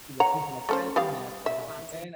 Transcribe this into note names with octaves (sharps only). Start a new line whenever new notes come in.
C#5 F#5 A#5
A3 C#4 C5
G3 B3 F5
E5